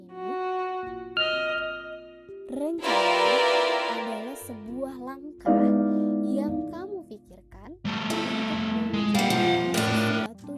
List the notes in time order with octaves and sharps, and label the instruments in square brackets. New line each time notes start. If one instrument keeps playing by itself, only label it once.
[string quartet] F#4
[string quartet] D#5 [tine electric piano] F6
[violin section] E4 F4 G4 A#4 B4 D5
[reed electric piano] G#3 B3 D#4 E4 D5 F5
[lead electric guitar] G3 A3
[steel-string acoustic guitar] E4 A4
[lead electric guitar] G#3
[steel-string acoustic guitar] G3 A#3 [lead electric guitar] F5 F#5
[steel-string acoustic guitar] F3
[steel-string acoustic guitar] A2 D4 [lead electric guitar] A#4 C#5